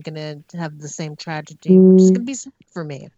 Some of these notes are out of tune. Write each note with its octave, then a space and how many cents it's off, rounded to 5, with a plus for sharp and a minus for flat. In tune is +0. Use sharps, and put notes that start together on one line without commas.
F#3 +20